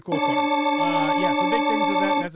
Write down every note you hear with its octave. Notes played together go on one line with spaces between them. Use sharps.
D4 C#5 A5